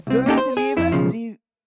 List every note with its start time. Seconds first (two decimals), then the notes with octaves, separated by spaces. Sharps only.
0.07 C2 C4
0.26 A#3 C#4 D#4 G4 A4
0.37 C5
0.57 G#4
0.77 F2 E4
0.92 B1 C#3 F3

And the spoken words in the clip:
døden til livet fordi